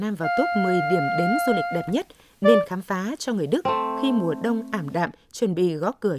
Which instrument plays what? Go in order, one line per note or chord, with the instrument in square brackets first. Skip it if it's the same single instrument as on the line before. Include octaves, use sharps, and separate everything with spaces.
[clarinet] F5
D5
[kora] A3 C4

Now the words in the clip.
Nam vào top 10 điểm đến du lịch đẹp nhất nên khám phá cho người Đức khi mùa đông ảm đạm chuẩn bị gõ cửa